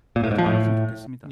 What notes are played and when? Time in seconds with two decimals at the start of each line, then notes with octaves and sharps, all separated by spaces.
0.16 A#2
0.23 A2
0.31 G#2
0.38 F3
0.46 A2